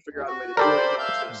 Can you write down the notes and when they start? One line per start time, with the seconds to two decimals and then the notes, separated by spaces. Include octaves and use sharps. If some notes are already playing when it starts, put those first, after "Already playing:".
0.13 D#2
0.27 F#4
0.57 G4 A4 A#4 C5 D5 B5
0.98 E5 F5 G6